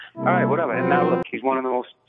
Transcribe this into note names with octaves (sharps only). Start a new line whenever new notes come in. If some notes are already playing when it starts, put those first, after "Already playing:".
C3 G3 A#3 E4 A4
B2 F3 F#3 B3 C4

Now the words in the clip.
All right, whatever. And now look, he's one of the most